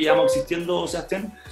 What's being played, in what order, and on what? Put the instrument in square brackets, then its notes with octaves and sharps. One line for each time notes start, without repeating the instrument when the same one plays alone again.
[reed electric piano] C5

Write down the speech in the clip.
llevamos existiendo, Sebastián,